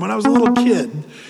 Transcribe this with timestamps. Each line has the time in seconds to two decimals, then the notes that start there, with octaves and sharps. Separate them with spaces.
0.25 C#4
0.35 B3
0.46 B3
0.57 B3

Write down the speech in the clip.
When I was a little kid,